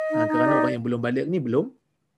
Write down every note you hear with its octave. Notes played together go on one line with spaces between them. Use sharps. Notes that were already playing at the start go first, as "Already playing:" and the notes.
Already playing: D#5
D#4
D#4
G4 D5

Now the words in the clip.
Ha, kerana orang yang belum balik ni belum